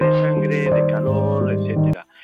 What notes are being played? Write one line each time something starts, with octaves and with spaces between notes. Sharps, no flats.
D#3 C5
G3
C5
D#3 D5
G#2
G3
D#3